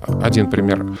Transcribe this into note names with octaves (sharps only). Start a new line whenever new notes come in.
F#1
C4
G2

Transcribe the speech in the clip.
один пример.